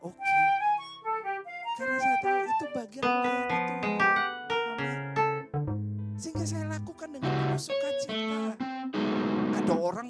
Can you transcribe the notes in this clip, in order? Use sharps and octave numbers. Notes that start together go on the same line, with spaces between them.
G5
G#5
C#6
A4
G4
F5
A#5
C5
G5
G4
A5
D5
B3
B4
F3
G#3
G4
F#5
A#4
C#3
A4
D3
G#2
G#2
C#3 E4 F#4 G4
C#5
A3
C4
F#3 G#3 A3 B3 D#4 G#4